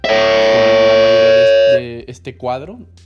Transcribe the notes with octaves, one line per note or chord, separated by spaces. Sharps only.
C#5 E5